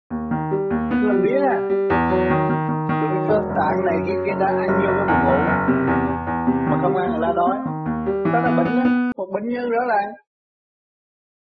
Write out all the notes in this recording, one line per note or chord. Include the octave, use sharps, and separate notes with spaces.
D#2
D#3
G3
D#2
B3
G3
G3
G3
G3
E2
F#3
D#3
D#3
D#3
D#3
F#3
E1
F#1
F#3
F#2
F#3
F#1
F#3
F#1
F#1
E2
F#1
F#1
C3
E2
E2
E2
C3
D#3
G3
D#2
G3
C4
D#3
D#2
G3
E3
B3
B3
B3